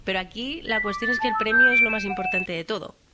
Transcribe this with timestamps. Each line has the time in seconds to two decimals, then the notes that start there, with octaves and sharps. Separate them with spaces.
0.67 B6
0.84 D6
1.01 A6
1.20 A5
1.34 E6
1.50 G6
1.70 D7
1.88 E7
2.09 F#5
2.24 E7